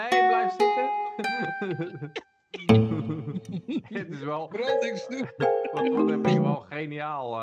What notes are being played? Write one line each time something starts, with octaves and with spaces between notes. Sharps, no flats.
F#4
G#4
G5
A2
A#4 C5 C#5 G#5
G#4 A#4 C5 F5 G5 G#5
C4 A#4 G#5
A3 D#4 G4
D3 F3 G#3 F#4 G5